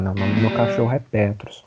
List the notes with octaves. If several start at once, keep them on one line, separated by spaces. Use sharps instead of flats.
A#2
E2
A#2
G3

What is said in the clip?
né? O nome do meu cachorro é Petrus.